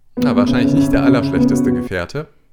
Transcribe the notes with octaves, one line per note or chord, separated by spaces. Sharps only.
B3
B3
C#3
C#3
C#3
C#3
C#3
C#3
B3
F#4
F#4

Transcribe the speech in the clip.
Na, wahrscheinlich nicht der allerschlechteste Gefährte.